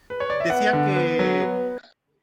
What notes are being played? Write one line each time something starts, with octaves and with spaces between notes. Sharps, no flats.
B4
C#5
D5
E5
B3 F#5
D3
B3
F#3
B3